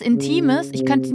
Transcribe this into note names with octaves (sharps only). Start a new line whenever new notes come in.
C#3
C3